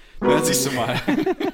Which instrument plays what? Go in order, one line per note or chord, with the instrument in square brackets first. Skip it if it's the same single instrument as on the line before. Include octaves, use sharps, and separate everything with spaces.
[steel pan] G#3 B3 F#4 A#4 B4